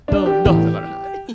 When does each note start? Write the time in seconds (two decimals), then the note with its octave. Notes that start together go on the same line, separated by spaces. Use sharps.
0.08 D4
0.26 G4
0.45 A2 E3 B3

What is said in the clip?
なんだ。だから。